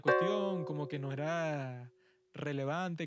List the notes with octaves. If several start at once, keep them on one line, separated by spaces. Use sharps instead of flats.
F#4 C5 D5